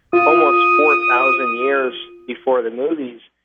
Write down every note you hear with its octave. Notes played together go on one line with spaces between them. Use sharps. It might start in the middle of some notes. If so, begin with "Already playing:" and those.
F4 D#6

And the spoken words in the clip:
almost 4,000 years before the movies,